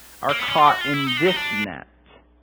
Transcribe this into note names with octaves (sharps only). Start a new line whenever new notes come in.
A#3
B3
C#4
F4
F#4
F4
E4
D#4
D4
D#4
D4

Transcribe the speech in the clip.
are caught in this net.